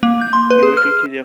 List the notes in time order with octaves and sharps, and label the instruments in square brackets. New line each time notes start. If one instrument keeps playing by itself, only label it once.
[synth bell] A#3
G6
C6
B4
G#4
F6